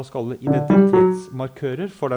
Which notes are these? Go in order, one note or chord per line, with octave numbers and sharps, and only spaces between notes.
D3
G3
F#3